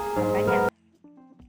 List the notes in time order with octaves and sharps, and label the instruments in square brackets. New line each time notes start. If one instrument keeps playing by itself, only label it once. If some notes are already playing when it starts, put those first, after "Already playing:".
Already playing: [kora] A#3 G#4
G#2
B3 A#4